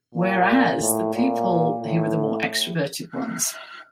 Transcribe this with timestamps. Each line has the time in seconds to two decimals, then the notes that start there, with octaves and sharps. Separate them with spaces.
0.14 A#2
0.81 A2
1.15 A#2
1.82 A2